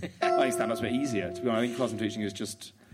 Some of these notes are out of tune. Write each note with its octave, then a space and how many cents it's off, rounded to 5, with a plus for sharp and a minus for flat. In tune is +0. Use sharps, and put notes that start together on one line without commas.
F4 +35 E5 +25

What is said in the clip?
I think stand up's a bit easier. To be honest, I think classroom teaching is just